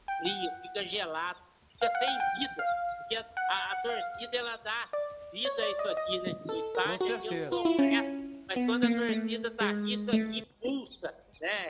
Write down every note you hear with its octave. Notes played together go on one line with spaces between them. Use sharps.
G5
F#5
F5
F#5
G5
G5
F5
F#5
F#5
F#5
F5
D5
C#5
D5
D#5
D#5
A4
A#4
F#4
F4
E4
C#4
C#4
B3
A#3
A3
G#3
A3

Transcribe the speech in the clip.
fria, fica gelado, fica sem vida. Porque a, a, a torcida ela dá vida a isso aqui, né? O estádio aqui é um concreto mas quando a torcida está aqui, isso aqui pulsa, né?